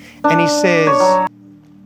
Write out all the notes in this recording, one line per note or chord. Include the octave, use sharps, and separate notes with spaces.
D4
C#5
F#3